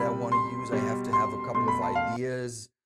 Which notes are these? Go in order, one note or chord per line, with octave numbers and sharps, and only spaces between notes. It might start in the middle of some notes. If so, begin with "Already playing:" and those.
Already playing: C3 G3 B5
C6
B2 G3
C6
B2 A3 C6
B5
A5
F5